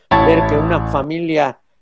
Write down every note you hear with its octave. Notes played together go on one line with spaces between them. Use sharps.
A1 E4 C#5 A5